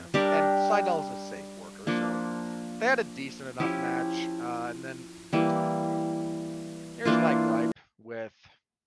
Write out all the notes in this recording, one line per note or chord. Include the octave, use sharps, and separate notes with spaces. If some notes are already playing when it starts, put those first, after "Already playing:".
G3 D4 G4 A#4
F3 A#3 D4
F3 C#4 E4 G4
E3 G3 A#3
E3 A#3 D4 F4